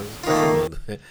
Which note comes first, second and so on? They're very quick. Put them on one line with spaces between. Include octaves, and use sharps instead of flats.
F4 D#3 A#3 A3